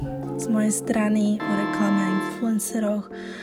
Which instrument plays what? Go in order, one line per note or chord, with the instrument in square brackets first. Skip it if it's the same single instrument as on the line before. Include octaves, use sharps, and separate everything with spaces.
[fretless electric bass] C#3
[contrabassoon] D#2 [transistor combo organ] E4 A5 C6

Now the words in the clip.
z mojej strany o reklame a influenceroch